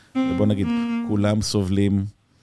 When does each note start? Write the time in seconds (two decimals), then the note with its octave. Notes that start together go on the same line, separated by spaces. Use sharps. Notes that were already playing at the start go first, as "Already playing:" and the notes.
0.15 C4
0.63 A#3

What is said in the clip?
בוא נגיד, כולם סובלים